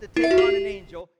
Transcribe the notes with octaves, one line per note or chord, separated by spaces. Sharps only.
E4
E5
F#4
G4